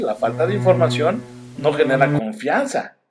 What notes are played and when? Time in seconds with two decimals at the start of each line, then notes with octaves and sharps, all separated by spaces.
0.21 B2
1.58 D3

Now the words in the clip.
La falta de información no genera confianza.